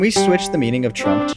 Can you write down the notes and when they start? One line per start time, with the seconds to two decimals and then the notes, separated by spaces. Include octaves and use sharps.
0.16 G3
1.02 C4 D4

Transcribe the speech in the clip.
we switch the meaning of Trump to